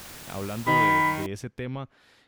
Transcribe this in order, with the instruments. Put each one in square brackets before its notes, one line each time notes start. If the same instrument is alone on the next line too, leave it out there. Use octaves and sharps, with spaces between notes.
[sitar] D#3 [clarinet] B5